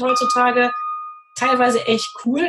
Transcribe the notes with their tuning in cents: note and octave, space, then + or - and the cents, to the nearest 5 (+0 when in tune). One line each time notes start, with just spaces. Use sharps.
D#6 -20
D#6 +5